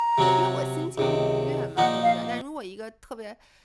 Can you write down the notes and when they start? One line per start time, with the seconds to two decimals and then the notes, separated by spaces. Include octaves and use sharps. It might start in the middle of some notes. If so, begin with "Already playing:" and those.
Already playing: A#5
0.18 C3 F#3 C#4 F#4
0.98 C#2 C3 D#3
1.77 A#2 F3 A#3 D#4 F#5
2.03 F5